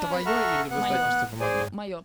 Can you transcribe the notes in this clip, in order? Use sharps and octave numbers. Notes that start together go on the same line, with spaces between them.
B5
A4 E5 F#5 A#5 C#6 F6
B3 F#5 F#6
G#4 C5 D5 G#5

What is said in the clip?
Твое или в издательстве помогли? Мое.